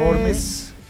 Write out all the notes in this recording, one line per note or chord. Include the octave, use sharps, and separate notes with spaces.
G3
F4
C#4